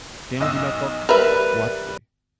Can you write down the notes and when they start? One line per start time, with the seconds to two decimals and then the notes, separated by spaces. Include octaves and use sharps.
0.40 B1 D#5 E6
1.09 G3 A#4 B4 E5